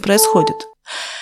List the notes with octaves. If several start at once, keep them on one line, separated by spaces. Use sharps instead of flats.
A4